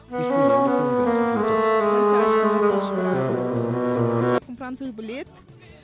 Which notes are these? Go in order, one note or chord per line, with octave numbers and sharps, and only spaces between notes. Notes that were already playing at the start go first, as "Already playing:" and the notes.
B3
C#4
C#4
B3
A#3
G#3
A3
G#3
A3
G#3
G#3
G3
F#3
C3
A#2
B2
A#2
B2
A#2
B2